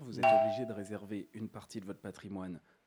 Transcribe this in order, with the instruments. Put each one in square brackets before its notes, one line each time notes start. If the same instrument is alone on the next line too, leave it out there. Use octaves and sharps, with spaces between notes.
[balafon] E5 G5